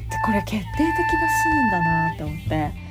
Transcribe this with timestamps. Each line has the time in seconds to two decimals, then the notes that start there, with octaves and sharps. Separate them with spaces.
0.11 A5
0.67 A5
1.80 A5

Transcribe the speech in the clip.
でこれ決定的なシーンだなって思って